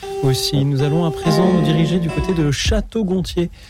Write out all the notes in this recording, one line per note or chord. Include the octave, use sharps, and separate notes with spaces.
G4
G4
G#3 F4 G4
D2 F3
F#3 E4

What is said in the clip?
aussi. Nous allons à présent nous diriger du côté de Château-Gontier,